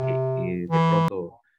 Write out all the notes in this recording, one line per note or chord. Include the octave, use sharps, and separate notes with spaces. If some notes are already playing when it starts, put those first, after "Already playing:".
Already playing: C3
E3